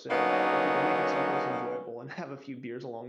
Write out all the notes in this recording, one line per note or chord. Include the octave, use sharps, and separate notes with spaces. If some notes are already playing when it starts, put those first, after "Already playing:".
D3 F#3 A#3 B3 C#4 D#4